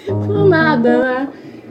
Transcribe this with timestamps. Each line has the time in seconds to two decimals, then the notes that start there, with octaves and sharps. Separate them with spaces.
0.08 G#2
0.35 D#3
0.60 A#3
0.87 D#4